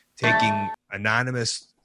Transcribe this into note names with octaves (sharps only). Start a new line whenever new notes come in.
A3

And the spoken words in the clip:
taking anonymous